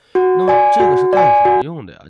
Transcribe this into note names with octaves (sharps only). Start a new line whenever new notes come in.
F#4
D5 G#5
F#4
D5 G#5
F#4